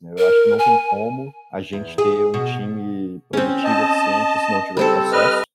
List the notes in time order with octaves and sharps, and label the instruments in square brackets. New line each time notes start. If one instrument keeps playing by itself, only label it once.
[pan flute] A#4
G#5
[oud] E2
G#4
B2
[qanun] C4 C#4
[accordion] D#5 A5
[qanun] G3 C4 A4
[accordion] B4 D#5 F6